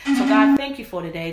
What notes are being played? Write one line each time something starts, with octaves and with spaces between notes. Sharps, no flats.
C#4
B3
C#4